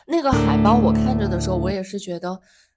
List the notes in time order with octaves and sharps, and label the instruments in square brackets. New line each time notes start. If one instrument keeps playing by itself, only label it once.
[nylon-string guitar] D2 A2 A3 D4 A#4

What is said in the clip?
那个海报我看着的时候，我也是觉得。